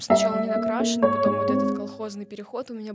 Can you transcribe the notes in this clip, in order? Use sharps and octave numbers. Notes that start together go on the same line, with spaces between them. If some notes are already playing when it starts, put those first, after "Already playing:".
G3 E5
G3
A#3
A#3
G#2 C#5
G#2
C4